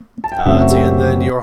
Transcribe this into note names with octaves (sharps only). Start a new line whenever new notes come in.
A5
G5
F#5
F#1 F#2 F#3 A3 C4 E5
F#4
G4